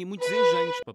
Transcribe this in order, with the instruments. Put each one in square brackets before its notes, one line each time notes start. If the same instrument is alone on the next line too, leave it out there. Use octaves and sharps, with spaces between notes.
[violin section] B4